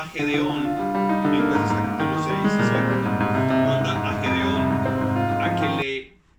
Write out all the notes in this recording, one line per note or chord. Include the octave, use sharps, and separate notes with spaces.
D3
D3
D3
F4
G3
G3
D#4
D3
A#3
G#2
G#2
G#2
D#3
D#3
G3
G#3
A#2
C4
G3
G#2
G#2
C3
C3
C3
G#2
G#2
G#2
F2
G3
C3
G#2
C4
G#2
F4
G#2
F3
D#3